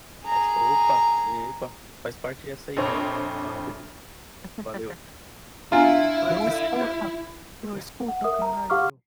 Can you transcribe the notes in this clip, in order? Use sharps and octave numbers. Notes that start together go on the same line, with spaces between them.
G#4 A#5
A#1 F2 C5 C#5
D4 E4 F4 G#5
F#5
A#4 E5 D#6
A#5
G4 F5 F#5 C#6 D6 F6